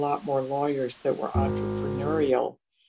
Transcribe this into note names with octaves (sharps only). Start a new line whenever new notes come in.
G#1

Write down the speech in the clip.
lot more lawyers that were entrepreneurial,